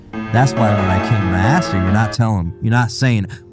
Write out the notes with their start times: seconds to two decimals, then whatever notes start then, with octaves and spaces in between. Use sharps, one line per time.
0.13 A2
0.35 F#3
0.57 A2 C#5 E5
0.68 D#5 F#5
0.78 F#3 E5 G#5
0.89 F#5 A5
1.00 A2 E5 G#5
1.22 E3
1.43 A2 C#5 E5
1.65 E3
1.87 G#2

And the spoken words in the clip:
That's why when I came and I asked you, you're not telling, you're not saying,